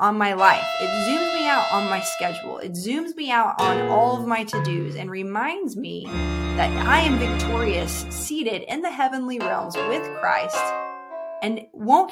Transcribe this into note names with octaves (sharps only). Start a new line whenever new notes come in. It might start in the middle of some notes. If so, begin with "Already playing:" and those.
E5 F5
A#2 B3 G#4
D3
D2 F3 F5 D#6
F3 E4
D3 F3 A3 C#5
D#5
C#4 F#4 C5
E4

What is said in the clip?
on my life. It zooms me out on my schedule. It zooms me out on all of my to dos and reminds me that I am victorious, seated in the heavenly realms with Christ. And won't